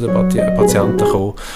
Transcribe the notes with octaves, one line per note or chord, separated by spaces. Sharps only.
F#3 C#5
F#3 D#5
G#4
B2 B4
F#4
D#4 G#4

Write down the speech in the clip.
den Patienten kommen.